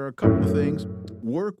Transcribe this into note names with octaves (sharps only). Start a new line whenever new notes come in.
F#2 A2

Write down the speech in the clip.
are a couple of things work